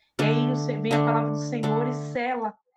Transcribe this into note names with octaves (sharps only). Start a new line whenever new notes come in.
D3 A3 D4
D3 A3 D4
D3 A3 D4